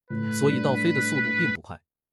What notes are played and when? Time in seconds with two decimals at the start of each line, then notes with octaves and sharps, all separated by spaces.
0.10 A2 B4
0.41 G3 D4